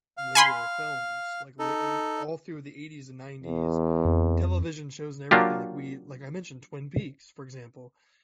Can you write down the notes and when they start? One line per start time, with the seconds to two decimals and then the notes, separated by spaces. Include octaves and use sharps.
0.17 F5
0.35 G#5 B5 C6
1.59 D#4 A4
3.44 E2
4.05 F2
5.31 F#3 A#3 D4 F4 G4